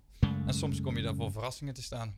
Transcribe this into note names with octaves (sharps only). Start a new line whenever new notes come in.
F#2 C#3 G#3 A3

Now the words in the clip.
En soms kom je daar voor verrassingen te staan.